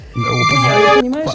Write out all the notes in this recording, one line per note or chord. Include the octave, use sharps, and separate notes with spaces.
D6 C7
G#4 D5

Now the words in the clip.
Да, я... но понимаешь...